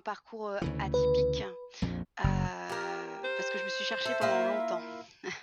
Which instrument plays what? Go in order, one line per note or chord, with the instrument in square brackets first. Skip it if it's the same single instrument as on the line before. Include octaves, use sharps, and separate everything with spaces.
[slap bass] D2 C#3 E3
[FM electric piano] B4
[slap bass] A#1 F2 A#2
F#1
[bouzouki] G4 A#4
[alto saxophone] C5
[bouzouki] A4 [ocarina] E5
[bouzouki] A#3 E4 F4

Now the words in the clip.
parcours atypique euh, parce que je me suis cherchée pendant longtemps.